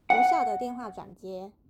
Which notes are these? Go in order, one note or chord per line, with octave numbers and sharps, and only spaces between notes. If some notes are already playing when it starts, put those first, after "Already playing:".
F#5